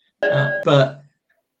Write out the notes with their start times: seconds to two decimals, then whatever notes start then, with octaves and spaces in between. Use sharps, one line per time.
0.23 D5